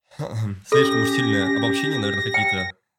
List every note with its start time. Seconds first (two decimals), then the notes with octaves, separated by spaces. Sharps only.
0.72 C#4 G4 A4 A#6
2.34 G5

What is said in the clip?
слишком уж сильное обобщение, наверное, какие-то